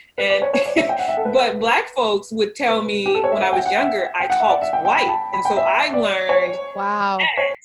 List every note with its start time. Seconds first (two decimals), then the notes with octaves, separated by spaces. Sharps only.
0.18 B4
0.30 D5
0.42 C#5
0.53 C#5
0.66 D5
0.78 E5
0.89 G5
0.99 F#5
1.08 E5
1.17 A4
1.25 B4
2.69 B4
3.06 G4
3.15 A4
3.24 C#5
3.32 E5
3.41 F#5
3.53 G5
3.66 F#5
3.78 E5
4.20 G5
4.30 F#5
4.40 E5
4.49 D5
4.62 E5
4.73 G5
4.85 G5
4.97 B5
5.09 A5
5.34 B5
5.45 G5
5.57 E5
5.93 D5
6.29 C#5
7.37 C#5